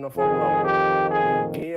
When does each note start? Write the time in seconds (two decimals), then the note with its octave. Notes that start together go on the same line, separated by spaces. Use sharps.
0.17 F2 D#3 G#4
0.63 G4
1.09 G#4